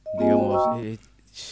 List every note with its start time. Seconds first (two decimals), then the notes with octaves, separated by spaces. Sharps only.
0.06 D#5
0.17 A#3 C4 F4 G#4 D#5 G#5
0.36 F#4 C5 G5
0.51 D#5 G5 A#5 C#6 E6
0.65 A#3